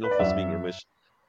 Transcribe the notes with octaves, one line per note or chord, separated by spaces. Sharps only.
B4
D5
F#2 E5